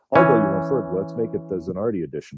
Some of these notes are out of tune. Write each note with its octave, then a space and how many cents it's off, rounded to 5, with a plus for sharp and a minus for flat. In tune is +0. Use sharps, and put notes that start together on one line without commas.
E3 +0 C#4 +0 G#5 -5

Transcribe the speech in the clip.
I'll go you one further. Let's make it the Zanardi edition.